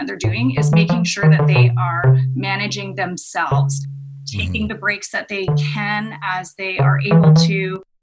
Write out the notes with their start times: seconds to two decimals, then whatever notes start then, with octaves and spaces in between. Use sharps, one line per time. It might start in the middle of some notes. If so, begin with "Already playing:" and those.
0.24 A2
0.36 A#2
0.40 B2
0.57 D3
0.73 E3
0.89 F3
1.23 D#3
1.39 D3
1.56 B2
1.67 A#2
1.72 B2
1.82 C3
1.88 B2
2.04 C3
3.51 C#3
5.48 D3
6.79 C#3
7.11 E3
7.24 D#3
7.36 E3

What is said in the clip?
that they're doing is making sure that they are managing themselves, taking mm-hmm. the breaks that they can as they are able to,